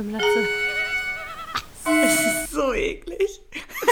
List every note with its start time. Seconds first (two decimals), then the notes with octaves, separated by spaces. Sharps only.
0.20 G#4 F#5 A#5
1.86 D#4 E5 F#5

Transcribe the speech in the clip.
Und dachte so, Das ist so eklig.